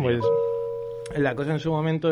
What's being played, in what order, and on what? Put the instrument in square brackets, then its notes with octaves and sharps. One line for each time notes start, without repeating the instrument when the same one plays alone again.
[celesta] A#4 C#5 B5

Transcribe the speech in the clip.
pues la cosa en su momento